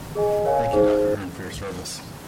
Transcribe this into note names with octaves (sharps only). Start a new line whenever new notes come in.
G#4 D#5 G#5
A#4 C#5 F5 G#5
D#4 G#4 C5